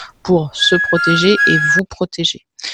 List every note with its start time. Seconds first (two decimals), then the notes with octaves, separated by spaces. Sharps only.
0.59 G#6
0.95 F6
1.38 G#6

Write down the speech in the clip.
pour se protéger et vous protéger.